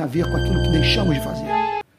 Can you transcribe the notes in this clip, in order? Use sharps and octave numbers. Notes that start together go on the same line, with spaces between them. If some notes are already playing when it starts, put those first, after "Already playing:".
B1 F2 G6
A3
G#4 A4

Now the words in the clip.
a ver com aquilo que deixamos de fazer.